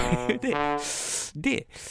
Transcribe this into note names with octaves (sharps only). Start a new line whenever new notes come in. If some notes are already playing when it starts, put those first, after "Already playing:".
Already playing: B2
D3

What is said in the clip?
で、で、